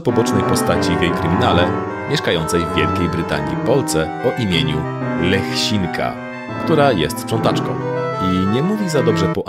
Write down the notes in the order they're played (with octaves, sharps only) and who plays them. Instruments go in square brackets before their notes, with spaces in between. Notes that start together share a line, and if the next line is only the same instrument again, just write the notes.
[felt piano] B2 [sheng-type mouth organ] F#4
[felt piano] C3 [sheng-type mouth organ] C4
[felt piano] B2 [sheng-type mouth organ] A3
[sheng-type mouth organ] D#5
[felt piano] G2 [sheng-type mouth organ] C5
[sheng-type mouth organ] F#4
[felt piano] F#2 [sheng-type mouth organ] F#4
[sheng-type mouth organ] C4
[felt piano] F#2
[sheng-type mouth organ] A4
[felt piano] A2
[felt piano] G2 [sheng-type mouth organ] F#4
[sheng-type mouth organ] D#4
C5
F#4
D#4
A4
[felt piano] F#2 [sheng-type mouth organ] E5
[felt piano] F#2 [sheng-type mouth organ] A4
[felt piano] G2
[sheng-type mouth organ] A5
A4
D#4
D#5
[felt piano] E3
[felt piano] D#3 [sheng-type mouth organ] D#4
[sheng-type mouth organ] C4
G4
F#5
C5
A5
[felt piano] C3 [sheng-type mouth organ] G4
[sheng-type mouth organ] E4
D#5
[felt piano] B2 [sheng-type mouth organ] C5
[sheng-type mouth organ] G4
D#4
D#5
G4
F#5
D#5
C5
A5
[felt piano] A2 [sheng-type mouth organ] E5
[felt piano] B2
[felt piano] A2 [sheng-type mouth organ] C5
[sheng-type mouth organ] A5
E4
C4
[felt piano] E3 [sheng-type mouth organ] A3
[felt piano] D#3
[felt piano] C3 [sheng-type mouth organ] F#4
[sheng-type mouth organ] D#4
B4
E5
A4
A5
F#4
D#4
C5
[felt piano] E3 [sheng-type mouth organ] D#5
[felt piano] E3 [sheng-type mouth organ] A4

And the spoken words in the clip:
pobocznej postaci w jej kryminale, mieszkającej w Wielkiej Brytanii Polce o imieniu Lechsinka, która jest sprzątaczką i nie mówi za dobrze po